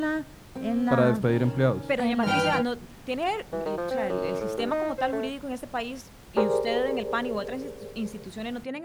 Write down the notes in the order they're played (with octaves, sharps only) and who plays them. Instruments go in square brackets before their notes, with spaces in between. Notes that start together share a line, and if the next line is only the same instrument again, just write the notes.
[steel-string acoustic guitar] C4
D#3 C#4
[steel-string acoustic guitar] G2 D#3 E3 [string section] B4 G5 F6
[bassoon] E3
D#3
F3
C4
F#2
A2
G2
D#4
C5
A3
[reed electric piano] G4 G#4 A#4 C5 D5